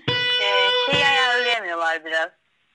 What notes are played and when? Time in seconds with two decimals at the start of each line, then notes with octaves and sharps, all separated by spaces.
0.08 B4
0.94 B4